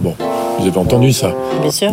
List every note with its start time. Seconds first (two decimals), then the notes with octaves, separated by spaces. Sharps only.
0.20 A#2 A3 C4 F4 A4
0.85 A2
1.18 C3
1.50 D#3 A3 C4 F#4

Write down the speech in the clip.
Bon, vous avez entendu ça. Bien sûr.